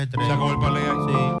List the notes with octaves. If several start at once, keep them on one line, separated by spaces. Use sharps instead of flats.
D3 B5
D2
C6
D2
F3 D#6
D3 D#6
D6
D2
F3 D6